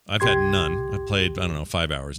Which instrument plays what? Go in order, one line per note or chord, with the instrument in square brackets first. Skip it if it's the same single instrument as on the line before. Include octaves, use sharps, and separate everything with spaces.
[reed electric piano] C2 G4 C6 G#6